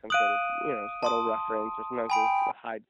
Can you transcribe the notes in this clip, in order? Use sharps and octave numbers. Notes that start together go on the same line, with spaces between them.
F5 D#6 F#6 D7 D#7 F#7
A5 C6 D#6
G5 G#5 B5 D7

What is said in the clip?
some sort of you know subtle reference, or sometimes we'll hide